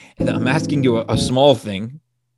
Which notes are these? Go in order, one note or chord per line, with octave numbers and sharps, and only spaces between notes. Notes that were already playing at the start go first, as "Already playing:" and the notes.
G#2 E3 C4 C#4
B1 E2 A2 C#3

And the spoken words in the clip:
I'm asking you a, a small thing,